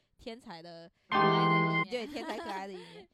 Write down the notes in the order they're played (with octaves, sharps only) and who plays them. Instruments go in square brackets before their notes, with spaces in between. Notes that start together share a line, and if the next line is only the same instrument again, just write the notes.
[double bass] E3 G#3 [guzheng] A3 D#4 G4 [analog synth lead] C6